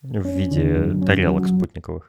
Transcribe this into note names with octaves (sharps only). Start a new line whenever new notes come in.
C#4
D3
F#2
C#4
F#3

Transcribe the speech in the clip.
В виде тарелок спутниковых.